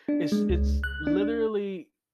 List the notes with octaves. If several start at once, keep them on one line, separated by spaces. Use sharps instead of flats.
D4
G#3
C#2
F#6
D4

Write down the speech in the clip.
it's it's literally